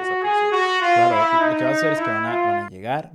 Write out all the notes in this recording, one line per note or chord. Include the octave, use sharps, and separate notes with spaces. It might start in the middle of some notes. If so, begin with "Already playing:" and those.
Already playing: F#4
G#4
F#4
F4
E4
D#4
E4
F4